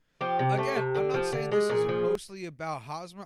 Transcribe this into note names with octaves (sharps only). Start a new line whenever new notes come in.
F3 G4
C3
A3
C3
D3
F3
D3
G#3
A#2 G#4
F3